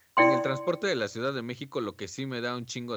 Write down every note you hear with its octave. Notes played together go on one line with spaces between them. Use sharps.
E4 D5 G5 C6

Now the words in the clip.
En el transporte de la Ciudad de México, lo que sí me da un chingo